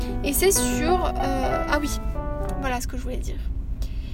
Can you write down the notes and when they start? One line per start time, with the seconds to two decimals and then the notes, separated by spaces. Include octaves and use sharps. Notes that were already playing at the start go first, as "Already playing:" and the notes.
Already playing: A2 B3
0.08 G3
0.24 G3
0.40 A2
0.56 B2 B3 B4
0.71 G3
0.88 G3 F#4 F#5
1.03 B2
1.19 A2 F#4 F#5
1.36 G3
1.43 F#5
1.51 G3 E4 E5
1.68 A2
1.83 A3
1.99 D3
2.15 F#3 D4 D5
2.32 D3
2.40 G4
2.47 F#3 G3 F#4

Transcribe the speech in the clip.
Et c'est sur, euh, ah oui, voilà ce que je voulais dire.